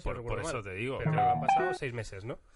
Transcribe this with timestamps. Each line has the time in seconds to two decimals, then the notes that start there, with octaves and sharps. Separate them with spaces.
1.05 D#3
1.18 F#5
1.35 D#2
1.48 G5
1.60 F#4